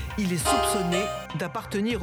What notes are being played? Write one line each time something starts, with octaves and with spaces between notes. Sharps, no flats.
D#4 F4 G4 G#4 F5 G5
D5 D#5